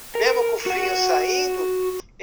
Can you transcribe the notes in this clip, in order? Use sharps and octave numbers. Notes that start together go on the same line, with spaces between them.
A#4
F#4 F#5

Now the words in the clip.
mesmo com o Finho saindo, a